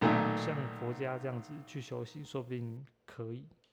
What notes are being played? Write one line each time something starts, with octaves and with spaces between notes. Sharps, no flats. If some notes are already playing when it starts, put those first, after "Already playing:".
B1 A#2 D#3 A3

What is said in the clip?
像佛家这样子去修行，说不定可以，